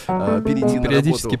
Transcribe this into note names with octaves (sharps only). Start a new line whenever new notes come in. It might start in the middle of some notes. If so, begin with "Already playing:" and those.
F#3
A3
A3
B2 G#3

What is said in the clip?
э, перейти Ну, на периодически работу.